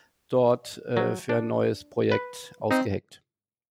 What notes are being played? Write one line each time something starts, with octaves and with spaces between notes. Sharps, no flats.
F#3
D4
B4
C4 D#4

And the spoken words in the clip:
dort äh, für ein neues Projekt ausgeheckt?